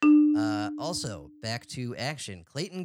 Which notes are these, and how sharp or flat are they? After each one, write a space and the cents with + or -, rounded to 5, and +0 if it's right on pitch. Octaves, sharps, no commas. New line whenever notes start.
D4 +35